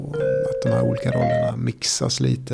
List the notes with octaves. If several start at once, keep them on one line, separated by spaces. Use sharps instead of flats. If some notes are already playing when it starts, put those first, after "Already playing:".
A#4
C5
C#5
D#5
F5
D#5